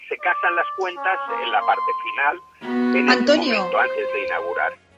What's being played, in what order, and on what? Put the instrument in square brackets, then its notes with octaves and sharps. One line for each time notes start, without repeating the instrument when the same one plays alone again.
[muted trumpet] D5
C#4
A#3
C6
[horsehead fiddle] B3 F#4
C5